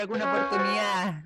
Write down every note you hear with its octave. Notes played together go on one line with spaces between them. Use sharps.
B4
C#4
B4
F#4
C5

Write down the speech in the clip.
alguna oportunidad.